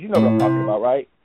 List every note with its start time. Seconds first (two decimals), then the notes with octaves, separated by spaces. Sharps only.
0.15 A2
0.40 C3